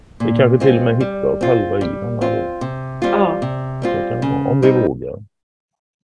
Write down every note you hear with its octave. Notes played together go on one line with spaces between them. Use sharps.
A#2
G#3 C4 F4
G3
C4 F4
G3
C4 F4
C3
G3 C4 F4
C3
G3 C4 F4
C#3
G3 C4 D#4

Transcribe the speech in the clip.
vi kanske till och med hittar oss själva i den här vågen. Ja, Så kan det vara. Om vi vågar.